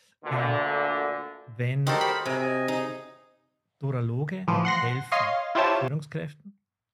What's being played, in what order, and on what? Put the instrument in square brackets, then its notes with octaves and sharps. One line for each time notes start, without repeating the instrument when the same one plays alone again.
[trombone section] D2 A#2 D3
[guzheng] D#4 F#4 A4 [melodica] G4 A#4 C5
[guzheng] B5
[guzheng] C3 [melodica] G5 G#5 A#5
[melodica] D#5 G#5
[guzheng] D#4 [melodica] G#4
[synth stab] A2 E3 F3
F#5 C6 A#6
C#5 D#5 F5 C6
E4 F4 G4 C5 C#5 A5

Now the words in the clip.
äh, wenn Duraloge helfen Führungskräften,